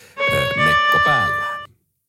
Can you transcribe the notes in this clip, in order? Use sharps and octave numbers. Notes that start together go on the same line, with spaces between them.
C#5
D5